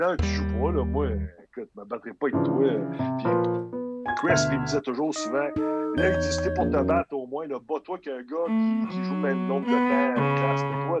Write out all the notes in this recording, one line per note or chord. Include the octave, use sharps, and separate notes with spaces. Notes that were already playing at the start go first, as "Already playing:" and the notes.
D#2 G3
C#3 E3 F3 D4
C3
A#2 F3 F4 B4
B3
G#5 G#6
D2 B2 E5 F6
D#4 D#5
D#4 A4
E2 C#5 G6
A#1
F#2
A3
F#3
B3
C#3